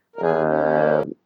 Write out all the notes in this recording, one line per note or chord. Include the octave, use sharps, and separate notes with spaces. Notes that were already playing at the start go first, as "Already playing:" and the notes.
A#4
D#2 G#4
C#4
A#3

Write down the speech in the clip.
uh,